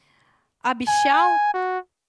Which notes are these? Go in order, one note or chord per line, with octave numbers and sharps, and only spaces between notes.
G#5
F#4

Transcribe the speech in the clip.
обещал,